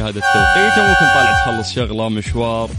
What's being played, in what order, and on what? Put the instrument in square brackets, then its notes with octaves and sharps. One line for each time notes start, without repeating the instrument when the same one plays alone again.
[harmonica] C#5 F#5 G5